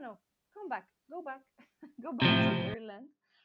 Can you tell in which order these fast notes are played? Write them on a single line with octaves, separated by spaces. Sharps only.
C3 F3 A2